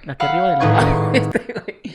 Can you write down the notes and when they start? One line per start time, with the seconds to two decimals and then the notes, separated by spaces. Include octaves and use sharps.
0.20 F5 F#5 B5 E6
0.60 G#1 A2 D#4 B4 C#6 G#6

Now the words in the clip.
La que arriba de los labios. Este, güey.